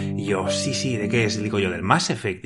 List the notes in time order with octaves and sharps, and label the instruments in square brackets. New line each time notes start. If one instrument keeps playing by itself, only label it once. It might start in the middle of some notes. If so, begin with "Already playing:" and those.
Already playing: [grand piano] G2 D3 G3
D5
A2 F#3 A3